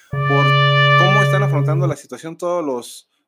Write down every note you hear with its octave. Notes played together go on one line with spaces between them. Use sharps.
C#3 D5